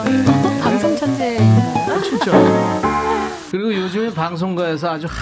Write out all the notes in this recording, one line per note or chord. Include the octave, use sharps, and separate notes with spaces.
C4
C#3
C#4
G#4
D5
B2
F5
A2
B3
G#5
G4
F#3 C4 C#4 D#4 A4 C5
D2 C6